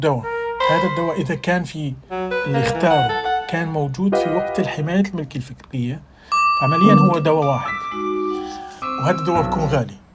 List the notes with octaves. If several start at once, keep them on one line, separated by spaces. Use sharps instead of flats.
A#4
C5 B5
F#3
B4
A#3
E3
F#5
A4
F#5
F4 G4 B4 D#5 F5 F#5
D6
D3 A#3 B3
D6
E6 B6
G#3 D#4 F#4
F#5 G5
C4 C5 C#6 D6 E6
B1